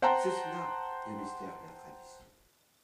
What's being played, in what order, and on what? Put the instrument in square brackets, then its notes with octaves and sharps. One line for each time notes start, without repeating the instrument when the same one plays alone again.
[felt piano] C5 F#5 G5 A5 A#5 C6